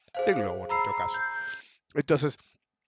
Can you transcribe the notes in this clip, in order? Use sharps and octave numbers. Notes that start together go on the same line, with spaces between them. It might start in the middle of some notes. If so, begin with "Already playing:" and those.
G#4 C5 F5
A#5 B5 E6 C7
G6